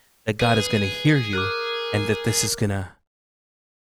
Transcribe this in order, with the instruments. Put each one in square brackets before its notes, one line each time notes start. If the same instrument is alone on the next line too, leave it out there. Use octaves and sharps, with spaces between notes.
[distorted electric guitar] G#4 [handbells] B4
[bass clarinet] A#4 [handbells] D6 F6 F#6